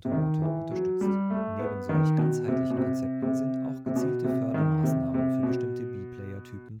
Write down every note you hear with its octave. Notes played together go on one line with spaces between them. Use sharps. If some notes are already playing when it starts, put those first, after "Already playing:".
C3
D#3
E3
F#3
G3
A3
B3
D#3
B2
C3
B2
C3
C3
C3
B2
C3
D#3
C3
C3
B2